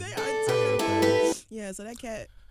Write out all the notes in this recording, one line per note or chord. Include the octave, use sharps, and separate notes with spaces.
A4 D5
G4 B4
E4 A4
G4 B4